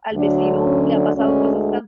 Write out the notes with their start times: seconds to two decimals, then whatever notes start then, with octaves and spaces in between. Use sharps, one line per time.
0.13 D2 D3 F#3 D4
0.63 C#4
1.14 D2 D3 G#3 C#4